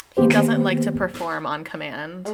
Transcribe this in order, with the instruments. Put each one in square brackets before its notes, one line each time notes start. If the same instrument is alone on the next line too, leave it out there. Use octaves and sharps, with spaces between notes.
[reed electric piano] D#3 A#3 B3 G4 C5